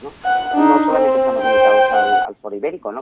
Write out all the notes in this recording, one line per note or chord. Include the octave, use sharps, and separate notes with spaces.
F#5
D4 D#4
C4
C5 G5
F#5